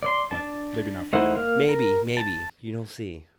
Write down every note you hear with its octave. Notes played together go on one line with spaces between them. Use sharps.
D5 C6
D4 A5
A3 D#4 E4 C5 F#5
A#3 F5
A#4
A5